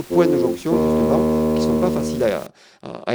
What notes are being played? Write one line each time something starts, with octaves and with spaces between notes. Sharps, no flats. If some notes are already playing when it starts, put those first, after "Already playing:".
F2
D#2